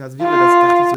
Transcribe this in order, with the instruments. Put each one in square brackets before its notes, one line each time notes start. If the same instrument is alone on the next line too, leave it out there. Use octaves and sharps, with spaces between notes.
[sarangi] F4